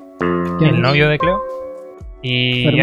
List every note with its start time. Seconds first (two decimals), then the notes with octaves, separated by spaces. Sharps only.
0.21 F2
1.20 C5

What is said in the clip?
¿Quién el es? novio de Cleo. Y Fermín.